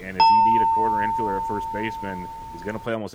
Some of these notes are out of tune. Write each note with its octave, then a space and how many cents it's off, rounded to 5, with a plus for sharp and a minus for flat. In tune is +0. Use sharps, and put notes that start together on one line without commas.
A5 +45